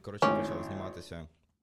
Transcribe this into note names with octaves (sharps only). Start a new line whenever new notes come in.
G#1 A2 C#4 D6